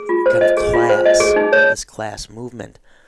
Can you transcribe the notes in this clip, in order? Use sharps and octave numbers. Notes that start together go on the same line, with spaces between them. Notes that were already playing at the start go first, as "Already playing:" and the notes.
Already playing: G#4
F4
C5
D#5
G#4
F4
C5
D#5
G#4
D#4
C#5